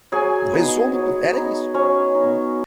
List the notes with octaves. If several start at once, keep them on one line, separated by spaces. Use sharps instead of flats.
F#3 G#4 G#5
B3 D#4
F#3
B3 D#4
F#3 C#4 C#5
B3 D#4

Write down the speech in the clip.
O resumo era isso. Né?